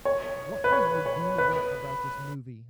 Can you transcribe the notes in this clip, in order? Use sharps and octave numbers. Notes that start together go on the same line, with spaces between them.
C#5
B4
C#5
C#5
B4